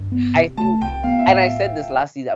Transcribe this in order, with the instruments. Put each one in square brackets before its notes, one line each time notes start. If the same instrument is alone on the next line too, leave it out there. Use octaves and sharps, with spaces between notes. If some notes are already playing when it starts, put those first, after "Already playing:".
Already playing: [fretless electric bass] G2
B3
C3
[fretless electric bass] A3 [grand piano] A5
[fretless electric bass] C2 [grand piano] G5
[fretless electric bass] B3 [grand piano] F5
[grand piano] E5
[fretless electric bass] A2